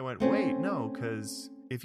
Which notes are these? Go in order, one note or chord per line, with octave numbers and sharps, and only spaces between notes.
A3 C4 C#4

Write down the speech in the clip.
went, wait, no, because if